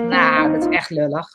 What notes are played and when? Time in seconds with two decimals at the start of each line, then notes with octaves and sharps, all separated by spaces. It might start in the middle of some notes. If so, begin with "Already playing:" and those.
Already playing: A#3
0.12 C4
0.37 D#4
0.61 F4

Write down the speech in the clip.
Nou, dat is echt lullig.